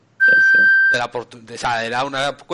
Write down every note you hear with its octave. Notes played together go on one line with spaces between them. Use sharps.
G6